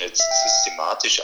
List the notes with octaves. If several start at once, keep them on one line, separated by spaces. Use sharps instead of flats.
E5
G5
F5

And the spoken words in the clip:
jetzt systematisch